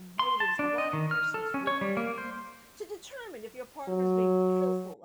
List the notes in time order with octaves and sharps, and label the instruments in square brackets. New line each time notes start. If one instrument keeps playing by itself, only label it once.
[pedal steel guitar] C6
A5
D4
D#5
D#3
F6
A4
C#4
C#5
G3
A#3
C5
[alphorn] F#3